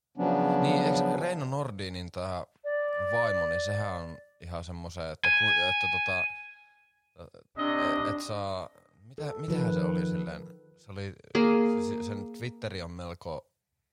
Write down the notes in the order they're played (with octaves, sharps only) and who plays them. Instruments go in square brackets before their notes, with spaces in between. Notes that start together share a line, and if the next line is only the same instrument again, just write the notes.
[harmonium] C#3 F3 F#3 B3 C#4 D4
[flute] D5
[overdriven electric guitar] G#5
[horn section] C3 D#5 [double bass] D4
[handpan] A4
D#3 F3 B4
[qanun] A#3 G#4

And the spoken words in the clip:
niin eikö Reino Nordinin tämä vaimo, niin sehän on ihan semmoisen, että, että tota, et, et saa, mitä, mitähän se oli silleen, se oli, se, se- sen Twitteri on melko